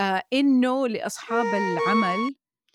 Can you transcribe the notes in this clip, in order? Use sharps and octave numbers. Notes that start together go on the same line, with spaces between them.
A#4
C#6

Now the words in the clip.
إنه لأصحاب العمل